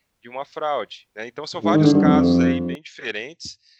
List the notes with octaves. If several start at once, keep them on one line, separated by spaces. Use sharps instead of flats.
G#2
D#3
D3
G2
F2